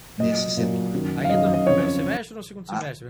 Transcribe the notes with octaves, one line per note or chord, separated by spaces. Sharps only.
A#2 F#3 D#5
A#2 F#3
F#2 D#3 F#3
F5
F#2 D#3 F#3 D#5
D#5
F2 C#3 F3 C#5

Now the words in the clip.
nesse setor. Ainda no primeiro semestre ou no segundo ah, semestre?